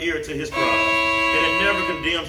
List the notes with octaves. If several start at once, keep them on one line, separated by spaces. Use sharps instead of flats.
E4 C#5